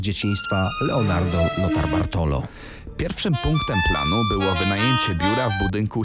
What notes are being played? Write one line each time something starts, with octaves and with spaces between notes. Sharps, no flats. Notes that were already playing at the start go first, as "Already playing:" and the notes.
F6
D#6
D3
E5
D#4
F4
D6
A5
D6
C#4
F4
D#4
D4
G5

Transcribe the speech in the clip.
dzieciństwa Leonardo Notarbartolo. Pierwszym punktem planu było wynajęcie biura w budynku